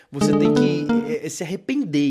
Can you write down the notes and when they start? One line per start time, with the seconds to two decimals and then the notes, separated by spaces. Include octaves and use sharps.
0.21 D3 G#3
0.33 G#3
0.45 A3
0.56 B3
0.89 A#3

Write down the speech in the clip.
Você tem que é, se arrepender.